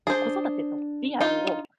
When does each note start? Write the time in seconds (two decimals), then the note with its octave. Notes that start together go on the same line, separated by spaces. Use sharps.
0.07 D4 G#4 C5
1.21 D#4 F4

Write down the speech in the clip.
子育てのリアルを